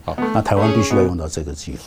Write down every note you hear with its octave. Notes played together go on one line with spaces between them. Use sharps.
B3
A3
A3 C#4 G#4 C#5
B2 B3